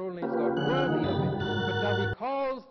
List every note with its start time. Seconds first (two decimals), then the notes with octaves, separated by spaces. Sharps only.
0.22 A#3 C#4 F4 G4 B4
0.57 D3 F3 G#4 F#5 F#6
0.87 D#3 F3 A#3 D#4
1.04 G2 C#3 G4 B5 A6
1.20 F#3 G3
1.40 G#2 F#4 A#4 F#6 A6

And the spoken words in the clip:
only is God worthy of it, but now he calls